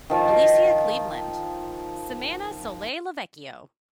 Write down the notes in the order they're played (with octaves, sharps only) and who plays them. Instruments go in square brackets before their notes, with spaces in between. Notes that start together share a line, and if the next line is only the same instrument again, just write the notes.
[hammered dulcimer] D#3 F3 A5